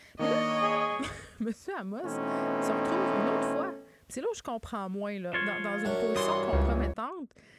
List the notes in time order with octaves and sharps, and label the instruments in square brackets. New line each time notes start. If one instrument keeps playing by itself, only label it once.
[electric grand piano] D#3 A#3 D4 [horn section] C#5 [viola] D#5
[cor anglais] G#4
[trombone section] B2 E3 A3 C4 C#4 D#4
[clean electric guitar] F3 F4 C#5
[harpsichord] F#2 D4 [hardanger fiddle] C#5
[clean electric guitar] G2 E3 [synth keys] C6 D#6
[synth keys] C#2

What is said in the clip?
Mais là, Monsieur Amos se retrouve une autre fois. C'est là où je comprends moins, là, dans, une position compromettante.